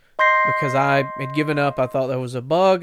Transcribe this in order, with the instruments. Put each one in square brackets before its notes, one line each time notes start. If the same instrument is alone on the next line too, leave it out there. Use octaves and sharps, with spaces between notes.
[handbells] D#5 C6 G6 A#6 C7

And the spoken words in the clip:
because I had given up. I thought there was a bug.